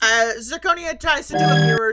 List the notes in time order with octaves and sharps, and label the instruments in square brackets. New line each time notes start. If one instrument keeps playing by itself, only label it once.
[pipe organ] D#3 G3 [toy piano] E4 D5 F#5 [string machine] G#6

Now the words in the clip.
Uh, Zirconia tries to do a mirror